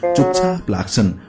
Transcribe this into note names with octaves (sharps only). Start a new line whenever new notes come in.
F3
F#3
F#3